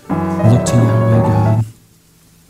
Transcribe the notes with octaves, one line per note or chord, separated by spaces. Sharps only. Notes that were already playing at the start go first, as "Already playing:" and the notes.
F#2 E3
D#5
E2 D#3 F#3 E5
E5
C#5
F#2 C#3 F#3 C#5
C#5
C#5
D#2 D#3 F#3 C#5
A5
G#5
E5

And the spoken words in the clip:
look to Yahweh God.